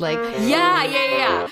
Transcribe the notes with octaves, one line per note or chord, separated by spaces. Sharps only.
A#3
C3
E3
D#3
C5
C3
F2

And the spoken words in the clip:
Like Yeah, yeah, yeah, yeah.